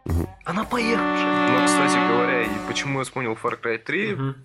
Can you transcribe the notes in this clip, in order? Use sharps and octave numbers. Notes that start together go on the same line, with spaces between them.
F#3 D4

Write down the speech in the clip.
Она поехавшая. Но, кстати говоря, и почему я вспомнил Far Cry 3, Мгм.